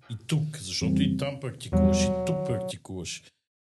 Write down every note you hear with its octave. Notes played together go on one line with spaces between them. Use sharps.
F2 C#3 E3 G3 C4
E2 B2 F#3 G3